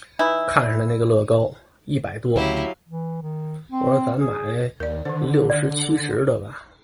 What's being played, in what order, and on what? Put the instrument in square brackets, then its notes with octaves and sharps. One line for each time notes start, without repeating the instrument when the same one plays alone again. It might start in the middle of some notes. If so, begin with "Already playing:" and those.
[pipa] E3 D#4 E4
[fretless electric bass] D2 C#3 [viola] F#3 F5 [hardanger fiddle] E4 G4
[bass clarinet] E3
D#3
C4
G#4
[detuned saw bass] D#2 [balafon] A#4 D5
[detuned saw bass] D3 [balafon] D#3 C5
[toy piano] D5